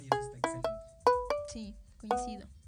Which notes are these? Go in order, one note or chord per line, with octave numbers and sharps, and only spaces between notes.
G#4
E4
E5
B4
D5
B3